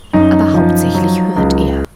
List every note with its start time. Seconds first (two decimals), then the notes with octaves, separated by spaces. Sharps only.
0.13 F#2 D#4
0.54 F3
0.95 F#3
1.36 C#2